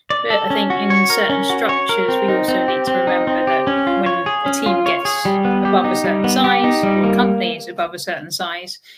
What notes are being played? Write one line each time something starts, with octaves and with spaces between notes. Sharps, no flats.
D5
A4
C#4
F#4
C#5
A#4
C#4
F#4
C#5
A#4
C4
D#4
C4
G4
C4
D#4
C4
G4
C#4
F4
C#5
G#4
C#4
F4
C#5
G#4
G3
B3
G4
D#4
G3
B3
G4
D#4
G3
A#3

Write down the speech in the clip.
But I think in certain structures, we also need to remember that when a team gets above a certain size or a company is above a certain size,